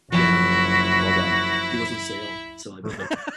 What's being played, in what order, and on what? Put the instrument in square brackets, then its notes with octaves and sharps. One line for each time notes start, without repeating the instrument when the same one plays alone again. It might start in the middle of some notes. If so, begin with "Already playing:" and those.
[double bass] F#1 [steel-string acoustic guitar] F3 [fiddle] E4 [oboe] F#4